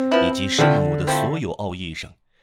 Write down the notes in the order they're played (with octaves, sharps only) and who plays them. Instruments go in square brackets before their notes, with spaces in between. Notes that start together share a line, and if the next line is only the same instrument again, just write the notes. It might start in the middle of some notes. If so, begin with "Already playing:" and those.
Already playing: [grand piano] C4
[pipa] F3 B3 E4
[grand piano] D3 [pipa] F3 A3 C4 E4
[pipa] F3 A3 C4 E4